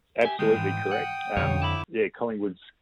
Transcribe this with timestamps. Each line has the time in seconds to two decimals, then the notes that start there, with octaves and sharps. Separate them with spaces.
0.22 G4 E5 G#5
0.39 D#3 G#3 G5 D#6
0.55 G#2 E3
0.91 F#5
1.37 F2 B2 D3 C#5
1.62 E4 A5 B5 D6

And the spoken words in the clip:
absolutely correct. Um, yeah, Collingwood's